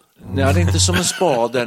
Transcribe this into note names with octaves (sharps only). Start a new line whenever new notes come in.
F#2